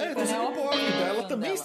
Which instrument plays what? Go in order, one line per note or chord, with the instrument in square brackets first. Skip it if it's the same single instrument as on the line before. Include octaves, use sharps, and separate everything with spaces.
[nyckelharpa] C#4 A5 [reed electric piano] D4 B4
[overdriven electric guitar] G#3 [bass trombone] C#4 [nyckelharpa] A#4 C#5